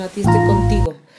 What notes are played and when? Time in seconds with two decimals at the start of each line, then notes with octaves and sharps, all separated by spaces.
0.24 A1 G#2 F4 A#5